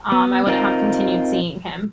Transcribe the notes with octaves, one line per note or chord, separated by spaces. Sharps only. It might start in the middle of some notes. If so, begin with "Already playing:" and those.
B3
C4 D#4 F4 A#4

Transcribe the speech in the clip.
Um, I wouldn't have continued seeing him.